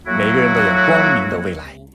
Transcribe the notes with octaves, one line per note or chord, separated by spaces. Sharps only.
A2 F#3 A#3 E4 F#4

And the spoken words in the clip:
每个人都有光明的未来。